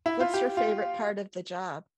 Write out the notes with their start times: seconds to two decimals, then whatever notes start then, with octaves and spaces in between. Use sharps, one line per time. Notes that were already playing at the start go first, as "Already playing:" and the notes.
0.06 E4
0.20 F4
0.34 G4
0.57 F4